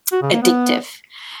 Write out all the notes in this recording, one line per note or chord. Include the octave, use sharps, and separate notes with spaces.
F#4
C#3
A#3
B3